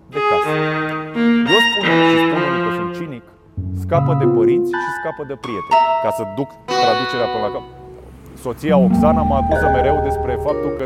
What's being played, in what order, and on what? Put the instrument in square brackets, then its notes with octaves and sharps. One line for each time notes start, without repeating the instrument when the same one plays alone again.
[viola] G#4
D#3
A#3
A#5
E3
F3
[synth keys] F#2
A#2 C#3 F5 B5 D#6 E6
B3 C4 F4
G#5 A5 B5 F#6 G6 A6
[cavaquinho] C#6
E5 A#5
[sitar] B3 F#4
[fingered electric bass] F#3
[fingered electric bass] D#1 G#3 A#3 [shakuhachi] G5
[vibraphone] G4 G#4 A#5 [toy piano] C5 D#5
[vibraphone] D4 A#4 C#5 [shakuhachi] F4